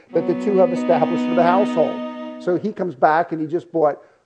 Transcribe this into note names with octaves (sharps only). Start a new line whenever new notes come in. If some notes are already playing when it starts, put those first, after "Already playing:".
F#3 B3
D#4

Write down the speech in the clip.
that the two have established for the household. So he comes back and he just bought